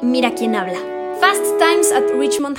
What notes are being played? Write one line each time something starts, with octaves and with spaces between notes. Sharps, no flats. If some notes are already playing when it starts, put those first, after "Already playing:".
Already playing: C#4 E4
A2 E3 A3 D4 F#4
E2 D3 A3
B2 G#3 B3 E4 G#4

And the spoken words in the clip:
Mira quién habla. Fast Times at Richmond